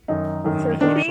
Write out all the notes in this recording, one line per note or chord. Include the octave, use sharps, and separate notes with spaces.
F#2 D#3 D#4
F#2 D#3
D#3 D4